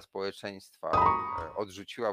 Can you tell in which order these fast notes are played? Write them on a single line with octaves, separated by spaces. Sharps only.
D#6 B5 A#5 C#6